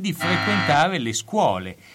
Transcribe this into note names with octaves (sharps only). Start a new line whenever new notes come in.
G#2 C4 E5 F6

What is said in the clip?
di frequentare le scuole